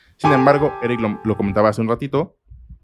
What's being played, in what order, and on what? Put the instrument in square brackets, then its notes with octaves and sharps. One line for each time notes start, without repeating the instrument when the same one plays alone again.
[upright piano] G4 A4 G#5 C6 D6